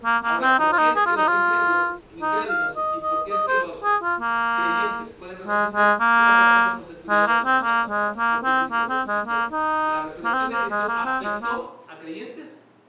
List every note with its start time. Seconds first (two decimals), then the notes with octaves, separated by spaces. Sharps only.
0.05 A#3
0.24 A#3
0.42 C4
0.59 D#4
0.72 F4
0.78 D#4
0.96 G#4
1.06 F4
1.17 D#4
1.27 F4
2.21 D#4
2.49 F5
2.76 D#5
3.03 D#5
3.30 D#5
3.48 C5
3.84 G#4
4.03 F4
4.20 A#3
5.46 G#3
5.74 G#3
6.00 A#3
7.09 G#3
7.27 A#3
7.45 C4
7.63 A#3
7.90 G#3
8.18 A#3
8.44 C4
8.71 A#3
8.89 C4
9.08 G#3
9.26 A#3
9.52 D#4
10.24 A#3
10.33 C4
10.52 A#3
10.70 G#3
10.88 A#3
11.05 C4
11.24 G#3
11.42 A#3